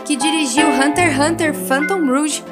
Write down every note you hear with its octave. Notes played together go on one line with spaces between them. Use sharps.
G#5 B5 G7
D4 G#4 B4 F5 A5 C#7
A1
F#3
C6 F#6 C7